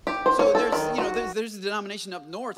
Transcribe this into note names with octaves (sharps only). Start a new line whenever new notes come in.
G4
C5
C#5
A4
D#3
F#4